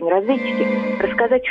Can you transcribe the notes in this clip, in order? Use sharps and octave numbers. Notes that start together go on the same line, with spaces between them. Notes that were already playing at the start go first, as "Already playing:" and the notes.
G#3 A#3 D4 B4 C5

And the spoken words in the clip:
не разведчики, рассказать,